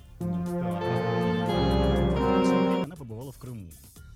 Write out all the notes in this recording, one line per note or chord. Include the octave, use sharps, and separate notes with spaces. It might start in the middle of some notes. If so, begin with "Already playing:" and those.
F3
A1 A#2 A4
C2 C#3 G3 G#4
F#3 G3 C4 A#4